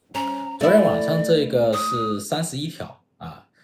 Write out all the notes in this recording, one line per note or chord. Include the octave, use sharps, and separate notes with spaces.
C#4 A#5
A3 E4 D5
D#6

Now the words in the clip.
昨天晚上这个是三十一条啊，